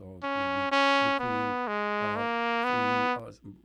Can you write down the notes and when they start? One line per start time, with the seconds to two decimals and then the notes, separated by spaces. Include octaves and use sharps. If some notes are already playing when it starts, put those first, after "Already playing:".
0.23 C#4
0.71 C#4
1.19 B3
1.68 G#3
2.16 A#3
2.64 B3